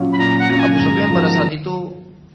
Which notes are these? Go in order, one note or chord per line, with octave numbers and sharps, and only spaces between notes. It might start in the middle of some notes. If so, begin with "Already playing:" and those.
Already playing: A#2 F#3 C#4 F4
B5
A#2 A#5
F#5
F#3 C#4 F4 A#5
G#5
G#5
G#2 A#5
F3 A#3 D#4 F#4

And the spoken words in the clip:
Abu Sufyan pada saat itu